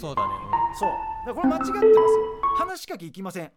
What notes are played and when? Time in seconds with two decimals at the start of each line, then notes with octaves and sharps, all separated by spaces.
0.17 C6
0.53 A#5
0.83 A5
1.44 C4
1.61 E6
1.82 A4
1.97 B5
2.43 C#6